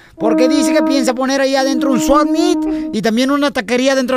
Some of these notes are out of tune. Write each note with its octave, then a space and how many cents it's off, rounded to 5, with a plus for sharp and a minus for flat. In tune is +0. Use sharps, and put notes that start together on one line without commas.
D#4 +25
D#4 +0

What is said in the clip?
Porque dice que piensa poner ahí adentro un SWAT meet y también una taquería dentro